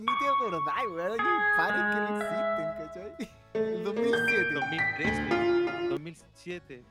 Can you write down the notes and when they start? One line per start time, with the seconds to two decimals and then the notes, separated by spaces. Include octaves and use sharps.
0.08 C#6
1.19 G#4
1.69 G#3
2.21 E5
3.55 A3
3.96 A#3
4.13 G6
4.28 D7
4.62 G5
4.79 B6
5.04 D2
5.31 F4
5.67 F4